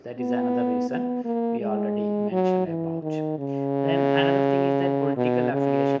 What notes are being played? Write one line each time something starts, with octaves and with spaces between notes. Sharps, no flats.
B3
B3
A#3
G#3
F#3
E3
D#3
C#3
B2
C#3